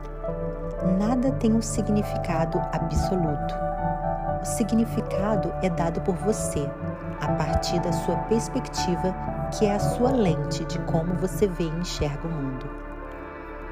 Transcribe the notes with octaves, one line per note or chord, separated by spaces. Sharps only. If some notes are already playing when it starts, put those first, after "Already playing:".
E5
F#2 E3 B4 D5
D5
F#2 E3 C#5 E5
G2 D3
G2 D3 D5 F#5
E5 G5
C#2 C#3 E3 E5 G5
F#5 A5
C#2 C#3 E3
F#5
E5 G5
F#2 E3 D5 F#5
D5 F#5
G5
F#2 E3 F#5 A5
E5 G5
G5
F#2 D3 D5 F#5
F#2 D3
B4
C#5
D5
E5
D2 D3 D5 F#5
D2 D3
F#5
F#2 E3 C#5 E5
F#2 E3
A5
F#2 C#3 E3 E5 G5
F#5
E5 G5
F#2 C#3 E3 A5
F#5 A5
D2 D3
D2 D3 F#5 A5
D2 C#3 E3 E5 G5
D5 F#5
F#5
D2 C#3 E3 C#5 E5
B4
A4 C#5
F#2 C#3 E3
F#2 C#3 E3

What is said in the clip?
nada tem um significado absoluto. O significado é dado por você, a partir da sua perspectiva, que é a sua lente de como você vê e enxerga o mundo.